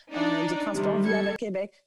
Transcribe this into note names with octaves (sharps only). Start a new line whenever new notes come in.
D4 D#4 D5
C3 D#3 G3
G3 A4 G#6 C#7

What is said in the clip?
euh, du transport viable à Québec.